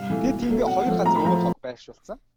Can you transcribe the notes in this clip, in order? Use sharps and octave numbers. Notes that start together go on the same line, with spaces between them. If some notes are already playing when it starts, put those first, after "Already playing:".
Already playing: G2 F5
E3 A3
B2
F#3 A3
A2 F#5
F3 A3
A2 A#5
B5
F3 A3 A#5